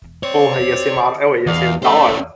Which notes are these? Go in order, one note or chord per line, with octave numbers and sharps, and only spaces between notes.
C4 C#5 D5
E2 D5 D#5 F5
A3 C#4 C5